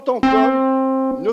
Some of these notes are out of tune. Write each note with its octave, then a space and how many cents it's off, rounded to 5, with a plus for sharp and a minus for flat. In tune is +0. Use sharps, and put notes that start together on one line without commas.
C4 +20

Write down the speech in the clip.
tant qu'homme, ne